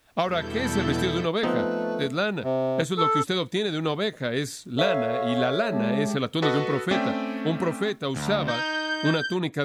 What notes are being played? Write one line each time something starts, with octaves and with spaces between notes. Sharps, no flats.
E2 G2 B2 E4 A4 G6
F3 A3 B3 C4 D#4 B4
C3
A4
A4 C#5 E5 F5 G#5 C#6
G#3 G4 A5
F#4 A4 B4 D#5
A3 C4 C#4 D5 E5 G5
D2
D#4 G6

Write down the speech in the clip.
Ahora, ¿qué es el vestido de una oveja? Es lana. Eso es lo que usted obtiene de una oveja, es lana, y la lana es el atuendo de un profeta. Un profeta usaba una túnica